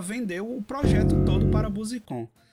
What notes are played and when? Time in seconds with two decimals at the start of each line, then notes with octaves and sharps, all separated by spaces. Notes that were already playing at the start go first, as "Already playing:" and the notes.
0.83 F#1 D2